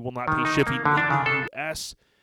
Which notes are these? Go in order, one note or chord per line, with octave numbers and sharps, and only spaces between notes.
D#3
D#4
A#3
D3
D4
C#3
A4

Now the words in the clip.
will not pay shipping in the U.S.